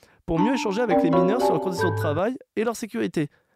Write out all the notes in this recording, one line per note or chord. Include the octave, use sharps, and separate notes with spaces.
D4 A5 A#5
C4 C#4 A#4 D5 G5
F#4 C#5 F5 B5 C#6
G4 D5 F5 G#5 A5
G#2 A4 B5 G6
F#6